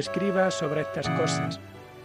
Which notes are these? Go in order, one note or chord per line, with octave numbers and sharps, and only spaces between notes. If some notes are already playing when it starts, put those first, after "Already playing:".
C#5 E5
A#2 C#3 E3 G#4 D5 E5 F#5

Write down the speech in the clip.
escriba sobre estas cosas,